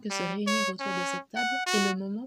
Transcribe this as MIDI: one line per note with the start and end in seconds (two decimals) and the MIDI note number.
0.10 0.33 55
0.47 0.69 73
0.80 1.19 61
1.36 1.62 78
1.66 1.91 66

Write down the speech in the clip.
que se réunir autour de cette table est le moment